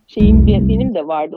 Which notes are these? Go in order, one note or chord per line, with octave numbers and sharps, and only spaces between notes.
C2 F2